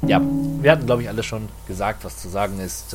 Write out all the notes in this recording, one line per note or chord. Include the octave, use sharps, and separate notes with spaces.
D#3 C#4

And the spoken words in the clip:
Ja, wir hatten, glaube ich, alle schon gesagt, was zu sagen ist.